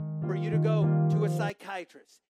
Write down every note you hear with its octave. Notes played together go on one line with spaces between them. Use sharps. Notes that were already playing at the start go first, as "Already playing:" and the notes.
Already playing: D#3 G#3 D#4
G3 A#3 F4
D#3
G3 A#3 F4
F3